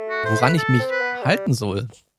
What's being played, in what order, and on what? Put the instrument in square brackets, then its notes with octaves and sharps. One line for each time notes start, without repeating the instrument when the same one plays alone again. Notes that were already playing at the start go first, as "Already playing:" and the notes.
Already playing: [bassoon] A3
[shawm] F#4
C5
B4
A4
[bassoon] C4
[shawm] B4
[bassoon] B3
G3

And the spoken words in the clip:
woran ich mich halten soll.